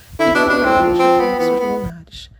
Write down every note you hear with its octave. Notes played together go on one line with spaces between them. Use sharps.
D3 E4
B2 D4
C3
B2 D4
A2 C4
F3
C4
B3
E3 B3
B3